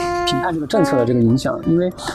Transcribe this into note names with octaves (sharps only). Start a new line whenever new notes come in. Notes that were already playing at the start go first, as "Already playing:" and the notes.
Already playing: F4
C#4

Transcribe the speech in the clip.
评判这个政策的这个影响，因为